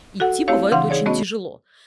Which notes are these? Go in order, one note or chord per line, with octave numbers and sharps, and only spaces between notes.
F#4 A4 F#5
A3 C4 E4 G4 C#5 F5
C#3 E3 D4 F5 F#5 C6
D#4 G#4 C#5 D5
A3 B3 C#4 F#4 D#5